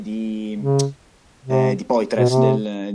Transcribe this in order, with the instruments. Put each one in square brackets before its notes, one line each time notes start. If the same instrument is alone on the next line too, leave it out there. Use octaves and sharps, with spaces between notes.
[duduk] C#3
C3
B2
C3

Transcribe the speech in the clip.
di, eh, di Poitres, del,